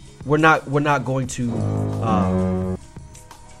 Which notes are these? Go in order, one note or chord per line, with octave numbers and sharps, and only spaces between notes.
G#1
F#2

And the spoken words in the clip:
we're not we're not going to uh,